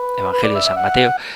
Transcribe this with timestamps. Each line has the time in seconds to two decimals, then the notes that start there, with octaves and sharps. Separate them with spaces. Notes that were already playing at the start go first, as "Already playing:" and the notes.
Already playing: B4
0.33 B4
0.43 D5
0.55 E5
0.66 E5
0.76 F#5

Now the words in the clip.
Evangelio de San Mateo,